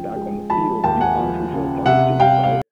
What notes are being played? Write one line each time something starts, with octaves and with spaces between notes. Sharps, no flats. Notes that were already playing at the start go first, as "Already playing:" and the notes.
Already playing: C#3 F3 G5
G#3
F3 A5 B5
D#2 G5 A5
F#5 G#5
F3
C#3
C3 E5 F#5
G3 F5 G5
F5